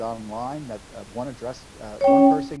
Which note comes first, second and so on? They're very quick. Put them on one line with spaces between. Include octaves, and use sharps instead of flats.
C#5 G5 C#4